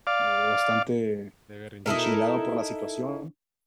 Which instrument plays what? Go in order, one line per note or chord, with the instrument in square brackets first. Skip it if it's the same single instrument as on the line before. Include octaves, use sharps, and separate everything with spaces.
[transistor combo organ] D5 F5
[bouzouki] D#4 E4 A4 A#4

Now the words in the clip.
eh, bastante enchilado por la situación.